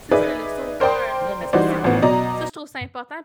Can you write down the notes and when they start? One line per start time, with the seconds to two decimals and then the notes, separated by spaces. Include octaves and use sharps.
0.11 D#4 G#4 B4 D5 E5
0.80 A#4 C5 D5 G5
1.53 E3 G3 D#4 F#4 C5 D5
1.84 A1 F3 B3
2.02 B2 F#3 D5 D#5 A#5